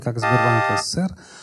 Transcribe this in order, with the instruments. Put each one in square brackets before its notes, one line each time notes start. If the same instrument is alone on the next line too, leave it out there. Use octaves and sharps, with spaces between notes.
[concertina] G4 D#5 F5 A5 D#6